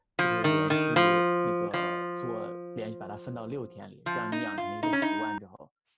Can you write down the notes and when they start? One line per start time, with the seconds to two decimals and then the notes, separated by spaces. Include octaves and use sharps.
0.19 F3
0.44 D#3
0.70 D#3
0.96 F3
1.74 F3
4.06 F3
4.32 D#4
4.58 F4
4.83 D#4
4.93 C#4
5.02 D#4